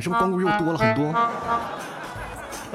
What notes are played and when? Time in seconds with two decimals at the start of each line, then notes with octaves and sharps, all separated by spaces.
0.11 A#3
0.46 G#3
0.80 A3
1.14 A#3
1.48 A#3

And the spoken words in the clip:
是不是光棍又多了很多？